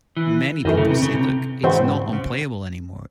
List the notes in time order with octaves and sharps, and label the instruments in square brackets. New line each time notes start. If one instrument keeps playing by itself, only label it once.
[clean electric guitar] E3
[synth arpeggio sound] F#2 E3 A3 [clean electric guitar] D#3
[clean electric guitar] C#3
C3
C#3
C3
[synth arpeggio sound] G#2 E3 C4 F#4 C5 [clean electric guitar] C#3
[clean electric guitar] C#3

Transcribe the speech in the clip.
many people say, "Look, it's not unplayable anymore.